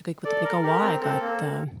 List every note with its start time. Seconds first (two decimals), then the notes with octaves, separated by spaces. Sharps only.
0.25 A4 D5
0.45 A#4
0.63 G4 A#4
0.82 C4
1.01 C4 A4
1.21 A#3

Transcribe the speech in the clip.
see kõik võtab nii kaua aega, et,